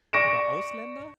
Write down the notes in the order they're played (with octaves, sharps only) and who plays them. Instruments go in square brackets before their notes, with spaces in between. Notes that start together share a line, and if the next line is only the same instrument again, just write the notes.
[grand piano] D5 C#6 A#6 D7 E7